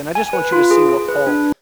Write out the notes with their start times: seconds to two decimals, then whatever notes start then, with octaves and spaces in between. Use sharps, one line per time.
0.15 G#5
0.33 B4
0.52 F4
0.71 G#4
0.89 G#4
1.08 B4
1.27 D4